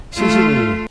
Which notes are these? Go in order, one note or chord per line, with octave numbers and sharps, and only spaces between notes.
A3 F4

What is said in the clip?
谢谢你。